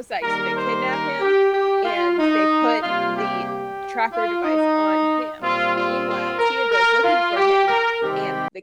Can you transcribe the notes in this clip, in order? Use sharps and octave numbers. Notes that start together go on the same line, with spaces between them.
D#3 G3 A#3 A#4
C5
A#4
G4
G4
F4
D#4
C3 G3 A#3 F4
G4
G4
F4
D#4
A#2 G3 C4 F4
F4
F4
A#4
A#4
F4
G4
A#4
C3 D#3 G3 C4 G4